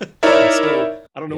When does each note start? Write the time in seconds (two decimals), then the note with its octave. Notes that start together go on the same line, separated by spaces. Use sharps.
0.23 D#4 E4 A#4 C#5 D5 E5